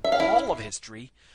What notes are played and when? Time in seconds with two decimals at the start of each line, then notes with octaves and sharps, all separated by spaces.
0.04 E5
0.12 F5
0.20 E4